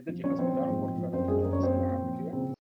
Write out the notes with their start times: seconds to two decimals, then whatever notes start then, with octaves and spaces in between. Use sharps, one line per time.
0.09 F3
0.24 F3 C#4 C#5
0.39 A#2 C4 C5
0.54 F3
0.68 G#2
0.83 F3
0.98 F3
1.13 F#2 C4 C5
1.28 F#2 G#3 G#4
1.43 F#2 A#3 A#4
1.53 C#4 C#5
1.59 F#2 C4 C5
1.74 A#2
1.89 A#2
2.03 F3
2.18 A#2
2.33 C#3 C4 C5